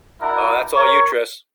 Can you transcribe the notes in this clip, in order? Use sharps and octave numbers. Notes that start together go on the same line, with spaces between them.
D4 E4 F#4 A#4
A#4 C#5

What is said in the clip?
Oh, that's all you, Tris.